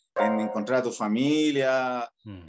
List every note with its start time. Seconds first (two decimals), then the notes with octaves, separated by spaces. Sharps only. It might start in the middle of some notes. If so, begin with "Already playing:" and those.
0.16 C5 C#5 D#5 F5 F#5 A#5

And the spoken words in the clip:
en encontrar a tu familia, Mm.